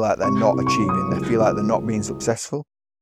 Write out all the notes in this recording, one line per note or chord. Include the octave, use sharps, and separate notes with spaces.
C3 C#6
C2
C#6
F#3
D#6
C#2
C#2